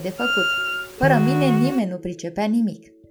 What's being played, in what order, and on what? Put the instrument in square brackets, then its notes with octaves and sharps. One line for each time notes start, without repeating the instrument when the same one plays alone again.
[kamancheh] F6
[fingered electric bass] D#3 [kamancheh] F#4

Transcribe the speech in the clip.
de făcut. Fără mine nimeni nu pricepea nimic.